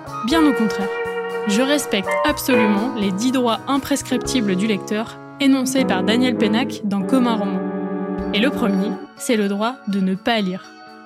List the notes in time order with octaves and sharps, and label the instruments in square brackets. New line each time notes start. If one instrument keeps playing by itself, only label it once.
[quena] D#6
A#4
[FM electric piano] D5 A#5 C6
[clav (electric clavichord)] A2 B4
[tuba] C#2 [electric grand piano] G#4
[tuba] C4
[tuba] G#2 [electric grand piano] F#3 B3
[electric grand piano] E3 G#3 A3
[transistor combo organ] F#3 G3 D4 G#4